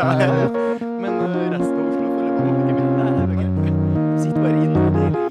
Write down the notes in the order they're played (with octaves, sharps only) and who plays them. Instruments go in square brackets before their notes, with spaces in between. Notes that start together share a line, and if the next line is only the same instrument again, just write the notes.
[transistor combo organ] C3
A#4 C#5
A#3
A#4 C#5
A#3
F4 G#4
F3
D#4 F#4
A#3 C#4 F4
A#3
C3
C3
F#2
D#3
A#3 D#4
D#3 D#4
F#2 D#4 F#4
F4 G#4
F4 G#4